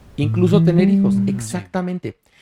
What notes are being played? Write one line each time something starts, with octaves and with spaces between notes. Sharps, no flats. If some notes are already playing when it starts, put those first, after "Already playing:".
A2
E3
G3